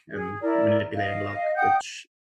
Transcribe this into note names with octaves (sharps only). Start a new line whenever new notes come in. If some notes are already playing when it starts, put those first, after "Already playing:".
G#4
E4 A#4 D5
D#5 F5
F#5 G5 D#6 G6